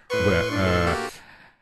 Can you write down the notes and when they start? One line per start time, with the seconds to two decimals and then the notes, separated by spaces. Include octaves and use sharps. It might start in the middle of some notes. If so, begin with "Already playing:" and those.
0.10 A2 B4 C6 C#6
0.51 D4
0.64 A4
0.87 A#3 F#4 G4